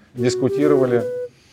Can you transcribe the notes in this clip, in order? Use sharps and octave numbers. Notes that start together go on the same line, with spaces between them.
F#4
G4
F#4
B4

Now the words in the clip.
дискутировали.